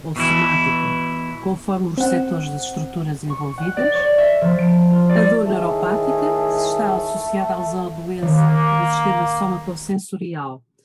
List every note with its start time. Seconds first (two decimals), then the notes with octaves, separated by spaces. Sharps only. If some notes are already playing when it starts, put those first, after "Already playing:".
0.16 B2 E3 E4
1.97 C4 F#5
3.30 C#6
3.58 F#5
3.77 D5
3.94 C#5
4.18 E5
4.41 F3
4.59 D7
4.91 F4
5.09 D5
5.45 A2 D#3 A3 G#4
8.23 D#3 A#3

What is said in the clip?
ou somática, conforme os receptores das estruturas envolvidas. A dor neuropática, se está associada à lesão ou doença do sistema somatosensorial,